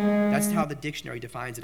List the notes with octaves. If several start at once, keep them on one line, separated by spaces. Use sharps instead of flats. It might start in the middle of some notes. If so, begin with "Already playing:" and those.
Already playing: G#3